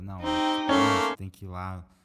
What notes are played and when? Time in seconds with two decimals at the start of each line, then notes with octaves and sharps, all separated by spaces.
0.20 C4 D#4 G4
0.69 A3 A#3 C#4 C6